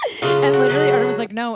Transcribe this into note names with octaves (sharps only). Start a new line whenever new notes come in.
C#3 F#3 A3 F4
F#4
C#3 F#3 A3